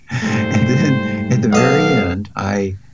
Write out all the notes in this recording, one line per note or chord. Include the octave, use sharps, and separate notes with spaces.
G#2 G3 A3 C5
B1 D#5 F5 A5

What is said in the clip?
And then at the very end, I